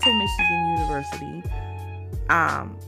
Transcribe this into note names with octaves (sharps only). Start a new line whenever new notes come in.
A#5
G#5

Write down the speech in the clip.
to Michigan University. Um,